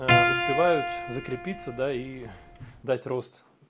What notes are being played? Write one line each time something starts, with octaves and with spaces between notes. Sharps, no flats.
F4 F5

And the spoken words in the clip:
успевают закрепиться да, и дать рост